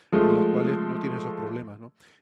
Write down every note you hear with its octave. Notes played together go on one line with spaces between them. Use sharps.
F3 G#3 A3